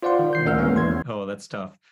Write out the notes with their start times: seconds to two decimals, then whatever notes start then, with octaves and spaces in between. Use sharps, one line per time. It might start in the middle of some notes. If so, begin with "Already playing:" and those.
0.03 F4 C5 D5 F5 F#5 C6
0.19 D#3
0.33 G6 C7
0.46 D2 C#4 A#4 F#5 E6 F6
0.58 E3 G#3 A#3 B3 C#4
0.74 E2 E3 C6 G#6